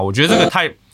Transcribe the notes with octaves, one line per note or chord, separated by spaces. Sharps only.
A2 F3 C4